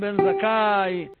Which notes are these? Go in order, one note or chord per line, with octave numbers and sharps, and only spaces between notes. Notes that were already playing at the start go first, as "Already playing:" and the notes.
G4